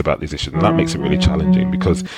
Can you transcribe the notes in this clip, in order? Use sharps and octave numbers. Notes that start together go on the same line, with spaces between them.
E3
F#3
F#3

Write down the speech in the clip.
about these issues. And that makes it really challenging because